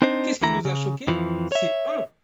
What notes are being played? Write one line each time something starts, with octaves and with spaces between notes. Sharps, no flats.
C4 D4 D#4 C5
D#2 D3 E3 E4 A#5
C#3
F2 E3 F3
C#5 E5